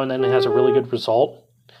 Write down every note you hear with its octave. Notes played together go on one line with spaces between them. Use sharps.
G4
G#4